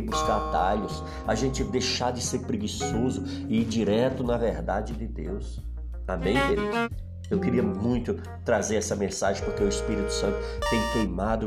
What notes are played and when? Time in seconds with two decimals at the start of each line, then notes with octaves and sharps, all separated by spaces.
0.12 D#3 D6
2.80 C3 E3 C#4 G#4 B4 F#5
6.20 C4
6.35 C#4
6.56 G#3
6.72 A#3
7.33 F3 F#3 G4
9.42 G#3 A#4
10.62 D5 A#5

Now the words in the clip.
buscar atalhos, a gente deixar de ser preguiçoso e ir direto na verdade de Deus. Amém, queridos? Eu queria muito trazer essa mensagem porque o Espírito Santo tem queimado